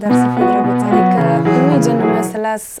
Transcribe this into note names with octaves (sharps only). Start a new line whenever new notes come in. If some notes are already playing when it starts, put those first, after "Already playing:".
G#3
B2 B3
G#3 B3 F#4
B2 B3
G#3
B3 F#4
F#3
C#3 E3
F#3 E4 G#4
C#3
F#3 E4 G#4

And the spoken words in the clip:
doar să fiu drăguț, adică nu e genul meu să las